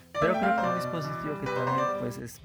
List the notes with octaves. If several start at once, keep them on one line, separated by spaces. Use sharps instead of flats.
D5
A3 E5
G5
C4 F5
C5
B2 D5
B2
E3
G3
C3 B4
C5
B3 C5
D5
G3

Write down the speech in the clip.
Pero creo que un dispositivo que también pues es